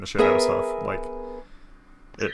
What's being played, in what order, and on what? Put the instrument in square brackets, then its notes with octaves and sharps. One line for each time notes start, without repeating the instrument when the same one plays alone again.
[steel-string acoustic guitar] B3 G#4 A#4 E5 G#5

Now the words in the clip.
the shit out of stuff. Like, it,